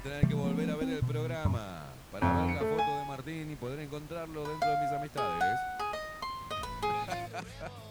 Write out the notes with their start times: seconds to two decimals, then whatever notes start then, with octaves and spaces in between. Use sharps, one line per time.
0.22 C3 E3 G3 A3
0.43 F3 A3 B3 C#4
0.81 C4
1.02 B2
1.44 F#2 A#2
2.22 F2
2.49 C#7
2.61 A3
2.78 G#5
4.45 B4
4.62 F5
5.17 G#4
5.41 F#5
5.79 G#4
5.93 D#5
6.22 C6
6.51 D#5
6.63 B4
6.82 G#4
7.11 F4